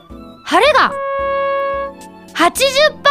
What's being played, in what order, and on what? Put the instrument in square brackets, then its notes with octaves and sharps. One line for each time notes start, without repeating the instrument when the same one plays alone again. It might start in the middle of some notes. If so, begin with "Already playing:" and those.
[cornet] C#5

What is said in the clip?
晴れが80%